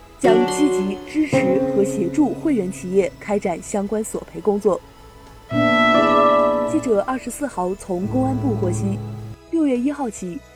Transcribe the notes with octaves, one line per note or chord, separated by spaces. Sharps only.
F#3 D4
C6
C#3 C4
A#2 B3 D4 E5
E4 G#4 D5
C#2 A2